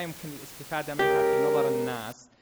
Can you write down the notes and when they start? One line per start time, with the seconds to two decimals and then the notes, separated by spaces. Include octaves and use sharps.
0.99 G#3 C#4 G4 A#4